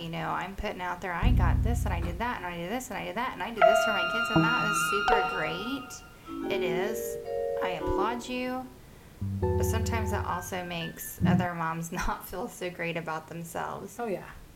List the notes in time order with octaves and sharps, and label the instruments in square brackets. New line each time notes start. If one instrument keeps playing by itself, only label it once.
[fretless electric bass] F1 B1
[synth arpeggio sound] E5 F5 [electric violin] D#6 F6
[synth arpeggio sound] E3
A#4 F#5
[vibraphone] C#4 E4 E6
A#3 F#4 G#4 G5
G#4 A#4 D5
A#4 C#5 F5
D4 E4 F#4 C5 A5 B5
[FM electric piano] G2
E2 G2 F#4 B4 A5
G6
A6
F#2 B2 E3 F#3